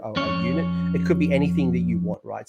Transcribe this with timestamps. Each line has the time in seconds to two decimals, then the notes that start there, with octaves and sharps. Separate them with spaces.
0.16 F2 C#4 C#5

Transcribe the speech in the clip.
a, a, unit. It could be anything that you want, right?